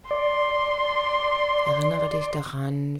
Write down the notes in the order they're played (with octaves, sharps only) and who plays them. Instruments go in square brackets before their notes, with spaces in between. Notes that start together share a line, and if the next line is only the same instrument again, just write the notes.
[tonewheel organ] D5 [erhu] C6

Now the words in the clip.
Erinnere dich daran,